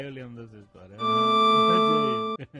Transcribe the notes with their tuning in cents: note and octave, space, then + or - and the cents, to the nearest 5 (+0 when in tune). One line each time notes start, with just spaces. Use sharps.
A3 +0 D6 +0